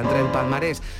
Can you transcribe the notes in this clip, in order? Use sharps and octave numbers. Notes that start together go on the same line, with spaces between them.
E2 C#3 C5 D5 B5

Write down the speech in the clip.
Entre el palmarés